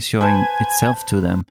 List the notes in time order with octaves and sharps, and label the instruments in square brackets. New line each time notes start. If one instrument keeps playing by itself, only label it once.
[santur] B4 C5 A5 [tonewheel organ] G#5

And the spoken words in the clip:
showing itself to them